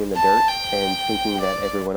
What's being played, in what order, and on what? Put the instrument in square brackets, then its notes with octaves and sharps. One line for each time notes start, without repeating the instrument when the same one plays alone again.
[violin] A5
G5
D5